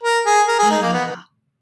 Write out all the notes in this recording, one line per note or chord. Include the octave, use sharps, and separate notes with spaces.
A#4
G#4
A#4
G#4
D#4
A#3
B3